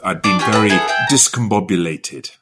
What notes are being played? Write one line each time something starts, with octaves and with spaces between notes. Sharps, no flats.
D4 D5 D6
C#4 F4 G4 G#5
B4 G#5 A5 B5
B3 E4 G#4 A4
G#4 E5 G5
A#5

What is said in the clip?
I'd been very discombobulated.